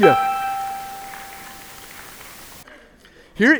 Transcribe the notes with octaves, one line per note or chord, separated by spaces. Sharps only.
G5 E6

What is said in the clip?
you. Here,